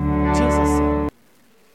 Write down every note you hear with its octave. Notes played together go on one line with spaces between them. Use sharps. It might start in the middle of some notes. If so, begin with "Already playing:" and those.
Already playing: D2 D3 F#3
D4